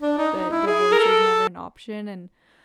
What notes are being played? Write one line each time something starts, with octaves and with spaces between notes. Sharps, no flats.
D4
D#4
D#4
E4
G#4
A#4
A4